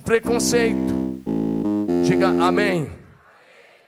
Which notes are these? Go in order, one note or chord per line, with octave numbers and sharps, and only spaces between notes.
C2
A1
G#2
F2